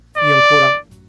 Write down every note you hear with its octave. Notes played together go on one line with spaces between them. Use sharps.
D5